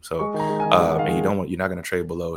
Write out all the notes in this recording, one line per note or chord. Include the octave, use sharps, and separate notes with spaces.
G#3 C#6
D#3
A#5
G#3
G#5
D#3
G#3 F#5
D#3 F5
G#3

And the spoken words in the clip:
So, um, and you don't want you're not going to trade below.